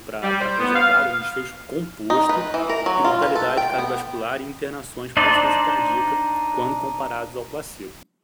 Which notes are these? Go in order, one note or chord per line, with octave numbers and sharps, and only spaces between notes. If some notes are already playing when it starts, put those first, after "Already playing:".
G3
C5
B3
F5
D#4
B4
E3
A#4
F#3
F4
B4
A4
G5
B3
D4 D#4 C5 D5